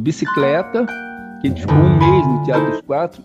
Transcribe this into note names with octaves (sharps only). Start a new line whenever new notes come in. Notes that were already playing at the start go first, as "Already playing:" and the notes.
C6 F#6 A6
A#3 F#5
G5 F#6
E2 G2 D3
F4 G#5 B5
D#4 E4 A4 C5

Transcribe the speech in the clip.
bicicleta, que a gente ficou um mês no Teatro dos Quatro,